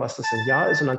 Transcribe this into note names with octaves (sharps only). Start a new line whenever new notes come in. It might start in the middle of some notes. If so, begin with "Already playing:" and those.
A5
A6
A6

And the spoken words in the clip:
was das im Jahr ist und dann